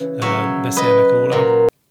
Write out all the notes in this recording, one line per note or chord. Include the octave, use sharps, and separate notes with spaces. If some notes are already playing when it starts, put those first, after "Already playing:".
Already playing: C#3 E3
C#3 F#3 C#5 E5
B4 D#5
A#2 F#3